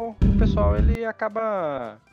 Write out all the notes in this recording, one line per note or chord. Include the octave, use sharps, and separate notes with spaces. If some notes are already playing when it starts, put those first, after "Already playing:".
G3
D#2 E4
C#2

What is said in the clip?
O pessoal ele acaba.